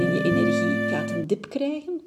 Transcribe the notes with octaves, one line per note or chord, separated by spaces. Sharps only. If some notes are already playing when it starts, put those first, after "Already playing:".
Already playing: C3 D#3 G3 C4 D5
A2 A3 C4 F4
D5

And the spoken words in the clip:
in je energie. Je gaat een dip krijgen.